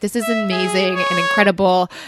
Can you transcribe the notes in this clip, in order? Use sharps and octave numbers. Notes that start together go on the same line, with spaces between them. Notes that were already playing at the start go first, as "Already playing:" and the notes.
E5
G#4
C#5